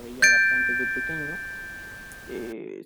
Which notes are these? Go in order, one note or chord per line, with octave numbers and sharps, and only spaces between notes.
G6 A6 D7